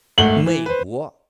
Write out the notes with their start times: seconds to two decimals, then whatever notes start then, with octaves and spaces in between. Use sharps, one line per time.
0.18 G#1 D2 A3 F#5 F#7 G7
0.46 E3
0.66 B4 C5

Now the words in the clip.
美国、